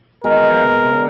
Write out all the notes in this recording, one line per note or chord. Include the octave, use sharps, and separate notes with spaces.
B2 G#3 A#4